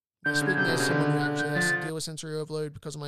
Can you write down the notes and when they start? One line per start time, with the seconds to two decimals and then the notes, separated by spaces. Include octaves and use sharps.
0.25 D3 G6
0.36 G6
0.41 C#3
0.47 G#6
0.57 C3 G6
0.68 B2
0.80 C#3
0.90 D3
1.22 F#6
1.39 G6
1.55 F3 A6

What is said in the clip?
Now, speaking as someone who actually has to deal with sensory overload because of my